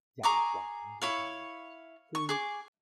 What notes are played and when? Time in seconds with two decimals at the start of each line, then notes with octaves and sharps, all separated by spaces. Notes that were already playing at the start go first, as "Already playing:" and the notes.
0.23 G#4 A#5 C#6 D6
1.02 E4 C#5 F5
2.15 C#6
2.29 G#4 D6